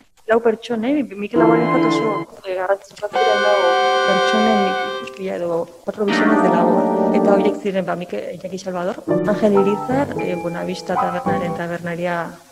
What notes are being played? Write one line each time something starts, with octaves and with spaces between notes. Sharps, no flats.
D3 E3 E4 F4 A4 C6
G4 C5 F#5
F#3 A3 A#3 D4 D#4 G4
D3 D#3 F3 F#3 D5
D3 B3 G4 A5 A#5 E6
G1 B3
E3 A4 G#5 D7
F#5 G5 B5 C6 D#6 E6
A1 G3 B3 B4 G5 C#6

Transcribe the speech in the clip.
lau pertsone, Mikel Abarentzat oso e, garrantzitsuak ziren lau pertsonen ikuspila edo cuatro visiones de lagoa. Eta horiek ziren, ba, Mikel Iñaki Salvador, Angel Irizar, e, Buenavista tabernaren tabernaria